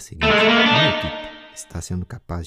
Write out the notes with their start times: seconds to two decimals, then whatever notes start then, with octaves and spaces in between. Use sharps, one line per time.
0.23 A3
0.31 G#3
0.40 A3
0.49 A#3
0.58 B3
0.66 D4
0.75 D#4